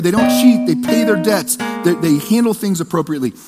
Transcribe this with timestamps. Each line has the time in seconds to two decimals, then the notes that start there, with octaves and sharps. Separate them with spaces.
0.17 B3 C#5 D#5 G5
0.85 F3 D#4
1.59 G#3 A#3